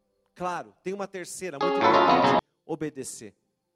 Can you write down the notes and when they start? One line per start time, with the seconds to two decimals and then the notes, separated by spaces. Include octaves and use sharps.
1.61 C#4 G#4
1.81 A2 F#3 F4 A4 B4
1.94 C#4 F4 D#5 E5
2.08 F2 B3 D#5
2.22 B1 C#3 D#4 G#5